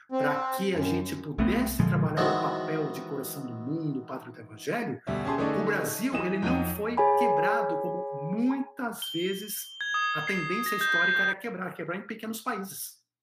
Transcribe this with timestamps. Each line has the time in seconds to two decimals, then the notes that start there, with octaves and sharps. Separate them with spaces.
0.12 C4
0.75 F#2
1.38 C2 A3 B3 C4
1.79 A#2 D3 F3 G#3
2.17 D#3 E3 F#3 G#3 B3 C4
5.07 D2 B2 G3 E5
5.24 C#4 G4 G#4 A5 C6
5.38 D3 A3 C#4 D#4 G#4 D5
6.12 E3 D#5 E7
6.42 F2 F#3 D#4 D#7
6.97 G#4 C#5 G#5 B5
9.02 G7
9.81 G#6
9.94 D#6
10.27 C7
10.66 A#6
10.81 G6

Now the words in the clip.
para que a gente pudesse trabalhar o papel de coração do mundo, pátria do evangelho, o Brasil ele não foi quebrado como muitas vezes a tendência histórica era quebrar, quebrar em pequenos países.